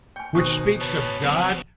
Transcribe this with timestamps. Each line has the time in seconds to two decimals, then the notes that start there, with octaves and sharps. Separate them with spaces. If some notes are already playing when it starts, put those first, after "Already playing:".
0.16 G5 G#5 G6
0.35 B2 D#3 C5 C#6 D#6
0.81 C#2 B4 C#5 A5
1.22 C#3 F#3 B3 C4